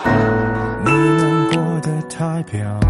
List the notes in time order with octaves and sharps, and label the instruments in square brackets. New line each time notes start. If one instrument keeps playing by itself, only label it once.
[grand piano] G1 A2 D3 [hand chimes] A#5 F#6 A#6
[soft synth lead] E4 [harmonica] A4 [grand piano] E6 E7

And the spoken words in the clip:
你难过的太表